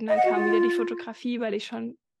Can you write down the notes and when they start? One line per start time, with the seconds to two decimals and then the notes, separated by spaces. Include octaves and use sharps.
0.08 D#5
0.17 F#5
0.25 F#4
0.33 F4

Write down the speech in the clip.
Und dann kam wieder die Fotografie, weil ich schon